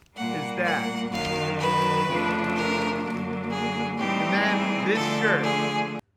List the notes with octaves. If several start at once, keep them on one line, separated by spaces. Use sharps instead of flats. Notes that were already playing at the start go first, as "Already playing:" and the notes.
A#2 G3 A#3 F#5
F#5
F#2 D#3 F#3 F5
B4
F2 C#3 F3 A3 D4
A#4
F#2 D3 F#3 A#3
G#4
A2 E3 G3 C4 D#4 G4
G#4
D3 F3 A3 A4
G#4